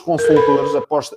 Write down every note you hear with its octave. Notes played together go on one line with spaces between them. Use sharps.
A#4
A4
B4
B5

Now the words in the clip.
consultores, após